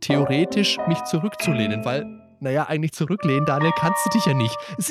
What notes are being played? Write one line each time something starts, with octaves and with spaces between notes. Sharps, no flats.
C4 G4 C#5 D5 F#5
C4
D#5 F#5 B5
F1 A3 E5 D#7
D5
A#5 C#6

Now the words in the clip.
theoretisch mich zurückzulehnen, weil naja, eigentlich zurücklehnen, Daniel, kannst du dich ja nicht. Es